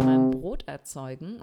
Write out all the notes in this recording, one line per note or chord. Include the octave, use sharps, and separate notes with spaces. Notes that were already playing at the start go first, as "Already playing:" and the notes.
Already playing: C3